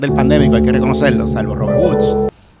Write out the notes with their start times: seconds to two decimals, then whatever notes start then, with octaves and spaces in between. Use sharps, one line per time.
0.08 D2 F#4
0.39 D2
0.69 C#3
1.00 D2
1.30 C#2
1.60 C#2
1.67 D5
1.75 C#5
1.83 B4
1.91 C#2 A4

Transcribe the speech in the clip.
del pandémico, hay que reconocerlo, salvo Robert Woods.